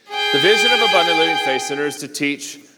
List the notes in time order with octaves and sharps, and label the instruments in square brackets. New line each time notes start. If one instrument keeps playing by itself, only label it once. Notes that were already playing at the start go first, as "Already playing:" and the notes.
[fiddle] G#4 G5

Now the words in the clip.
The vision of Abundant Living Faith Center is to teach